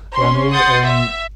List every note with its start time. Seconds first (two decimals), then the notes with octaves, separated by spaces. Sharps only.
0.14 C#4 C6
0.50 F#5 C6 D#6 G6 A6
0.85 E5